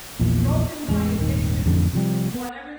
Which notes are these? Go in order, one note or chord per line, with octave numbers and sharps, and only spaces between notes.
A#1 E2 A#2
A1 E2 G#3
D#1 G#1 D#3
A1 F2 D3
C3 F3 G3
B3